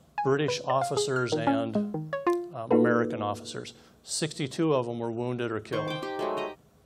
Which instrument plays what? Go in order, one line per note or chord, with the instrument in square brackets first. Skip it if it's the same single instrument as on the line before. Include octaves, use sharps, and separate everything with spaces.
[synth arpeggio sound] G#5
B4
D5
F5
G#4
F6
D#3
C#4
G#3
D#3
C#5
F4
A#3 D#4 F4 F#4 A4 B4
[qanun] D#3 C5 C#6
G5 D6
D#4 G4
F#3 G#3 A3
G4 D#5 A#5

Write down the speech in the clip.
British officers and um, American officers. 62 of them were wounded or killed.